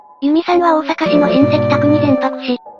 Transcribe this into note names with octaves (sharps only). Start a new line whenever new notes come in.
C#4
F3 F#3 A3 D5
G#2 B2
C4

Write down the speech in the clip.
ユミさんは大阪市の親戚宅に全泊し、